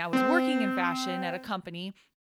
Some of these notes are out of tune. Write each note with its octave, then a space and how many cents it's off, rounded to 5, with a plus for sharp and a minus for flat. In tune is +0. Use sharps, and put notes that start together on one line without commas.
C4 -20